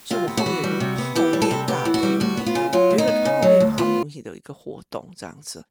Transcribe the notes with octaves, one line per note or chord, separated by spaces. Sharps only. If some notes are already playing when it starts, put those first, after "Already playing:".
C3 F4
B3
F#4
E3
G3
C3
B3
E3 G4
G3
A4
C3
B3 G4
E3
F#4
G3
D2 F#4
B3
F4
C#3
F#3 F4
D2
D#4
B3
C#3
F#3
D2
B3 F4